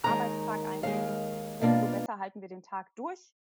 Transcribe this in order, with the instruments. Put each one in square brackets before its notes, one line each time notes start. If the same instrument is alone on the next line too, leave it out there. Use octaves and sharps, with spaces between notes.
[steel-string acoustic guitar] D#2 D#3 G#3 A#5
D#2 D#3 G#3 F5
B2 A#3 D4 F4